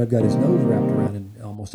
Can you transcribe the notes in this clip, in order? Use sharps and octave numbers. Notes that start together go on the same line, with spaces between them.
C3 D#3 G3 A#3